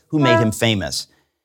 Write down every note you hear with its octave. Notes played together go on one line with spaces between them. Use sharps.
E4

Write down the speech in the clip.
who made him famous.